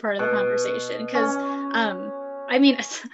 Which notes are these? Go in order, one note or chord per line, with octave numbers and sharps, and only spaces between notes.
B2
C#4